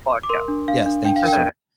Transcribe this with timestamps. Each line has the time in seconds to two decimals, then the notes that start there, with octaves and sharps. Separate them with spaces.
0.23 D6
0.29 A#4 C6
0.48 D4
0.68 D4 F5
0.86 D4
1.05 D4 G5
1.16 F5
1.24 A#4 G5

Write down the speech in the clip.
podcast. Yes, thank you, sir.